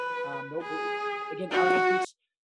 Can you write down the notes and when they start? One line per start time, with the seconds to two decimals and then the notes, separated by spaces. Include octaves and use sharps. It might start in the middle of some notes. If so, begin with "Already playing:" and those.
Already playing: B4
0.63 G#4
1.51 F#4